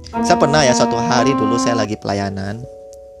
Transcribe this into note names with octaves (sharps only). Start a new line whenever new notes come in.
A#3
A#3
C4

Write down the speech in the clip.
Saya pernah ya suatu hari dulu saya lagi pelayanan